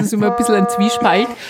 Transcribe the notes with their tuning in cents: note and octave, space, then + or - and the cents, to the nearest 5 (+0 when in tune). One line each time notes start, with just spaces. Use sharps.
A#3 +40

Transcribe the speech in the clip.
es ist immer ein bisschen ein Zwiespalt.